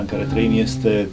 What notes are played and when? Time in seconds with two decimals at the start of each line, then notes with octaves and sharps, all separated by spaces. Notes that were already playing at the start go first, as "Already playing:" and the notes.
Already playing: F2
0.10 C#3 C#4
0.31 C2 C4
0.51 C3
0.71 C3